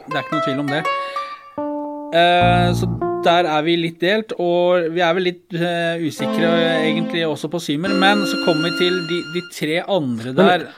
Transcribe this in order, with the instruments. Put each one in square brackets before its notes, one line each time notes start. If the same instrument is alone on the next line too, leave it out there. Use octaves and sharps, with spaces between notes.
[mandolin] C5
E5
F#4
C#5
D6
[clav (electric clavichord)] D4
A#1
F4
[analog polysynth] A3 [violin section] C4
[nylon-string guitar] C#4 E4 C5 [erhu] F6